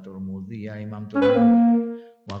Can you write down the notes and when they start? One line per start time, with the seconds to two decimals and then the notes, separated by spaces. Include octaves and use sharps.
1.15 C#4
1.22 B4
1.28 C4
1.34 A#3